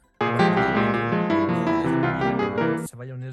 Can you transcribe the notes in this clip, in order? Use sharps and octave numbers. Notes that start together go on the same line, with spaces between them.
A#2 G#4
F3 G#3 G4
C2 G4
A#2 G#3
A#2
F3 G#3
G2 E4
F3 A#3
E2 E4
C3 E3
C2 F4
C3 G3 A#3 G4
G2 G#4
E3 A#3 A#4